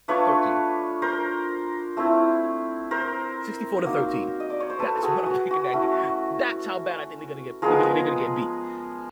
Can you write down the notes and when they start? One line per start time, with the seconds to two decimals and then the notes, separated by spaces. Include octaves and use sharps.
0.08 A3 D4 F4 B4 C#5
1.02 A#4 C5
1.97 A3 C4 E4
2.91 A#4 C5
3.85 F#3 A#3 D#4
4.40 D#5
4.50 D5
4.60 C#5
4.70 C5
4.79 A4 B4
4.97 A4
5.02 F#4 G#4
5.26 F#4
5.51 F#4
5.73 A3 C#4 E4
7.62 F3 G#3 B3 G#4 A#4